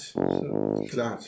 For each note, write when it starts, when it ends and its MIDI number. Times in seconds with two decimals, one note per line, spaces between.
0.16 0.38 30
0.49 0.81 32